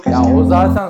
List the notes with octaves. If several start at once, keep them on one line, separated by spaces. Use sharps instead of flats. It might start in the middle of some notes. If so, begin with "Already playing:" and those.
F2 F3 A3 C4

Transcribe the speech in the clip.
eski. Ya o zaten